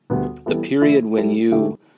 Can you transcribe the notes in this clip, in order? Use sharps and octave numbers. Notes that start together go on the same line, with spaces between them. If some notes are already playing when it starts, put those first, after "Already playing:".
D2 D3 G3 B3
E3 G3 B3 E4 A4
E3 A3 E4
G3 E4 A4
D3 A3 G4 E5